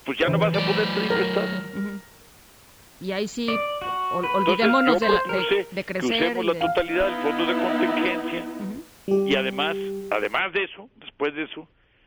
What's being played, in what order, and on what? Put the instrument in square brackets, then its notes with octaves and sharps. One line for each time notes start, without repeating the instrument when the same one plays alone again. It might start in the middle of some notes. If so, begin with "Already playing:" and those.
[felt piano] E3 C5
[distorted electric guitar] F#3 D5
[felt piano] A#4
[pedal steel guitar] D5
F#4
B4
F5
C5
A#4
[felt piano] F5
[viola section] B3 D#4 E4
[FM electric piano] G3 G4